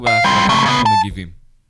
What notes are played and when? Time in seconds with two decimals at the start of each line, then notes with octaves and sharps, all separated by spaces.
0.07 F5
0.24 G3 F4
0.49 C#2 A3
0.66 C#3 B3
0.86 A5